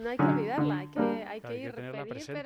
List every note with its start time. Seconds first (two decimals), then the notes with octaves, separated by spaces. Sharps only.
0.19 D3 F#3 C#4
0.58 D3
0.96 G3 A#3 D4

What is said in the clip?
No hay que olvidarla, hay que, hay Claro, que hay que ir tenerla pedir, presente